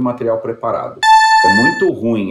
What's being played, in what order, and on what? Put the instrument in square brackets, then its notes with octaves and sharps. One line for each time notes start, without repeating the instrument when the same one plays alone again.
[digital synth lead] A5